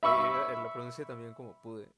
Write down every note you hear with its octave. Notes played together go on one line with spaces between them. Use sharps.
E5 B5 C#6 E6